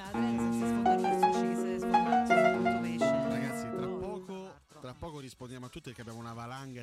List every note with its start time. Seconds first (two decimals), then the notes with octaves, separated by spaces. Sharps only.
0.14 A#2
0.38 A#2
0.62 A#3
0.86 F#3 F#5
1.04 G5
1.11 F#3
1.23 G#5
1.34 A#3
1.58 F#3
1.82 A#3
1.94 G#5
2.05 A#3
2.12 F#5
2.30 F#3 F5
2.37 E5
2.44 F5
2.54 A#2
2.65 F5
2.78 A#2
3.01 C#3 E5
3.25 A#3
3.49 A#3
3.73 F#3